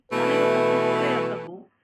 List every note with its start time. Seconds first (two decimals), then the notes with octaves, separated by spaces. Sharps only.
0.12 B2 E3 A3 B4